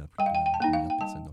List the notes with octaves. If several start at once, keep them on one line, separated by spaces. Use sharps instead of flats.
G3 G5
F5
G5
G5
A5
A#3 D#4 G5
F5
G5
G3 A5